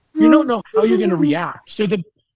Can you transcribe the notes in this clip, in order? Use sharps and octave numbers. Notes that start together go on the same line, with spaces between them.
D#4
A4
F#4
F4
D4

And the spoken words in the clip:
you don't know how you're gonna react. So the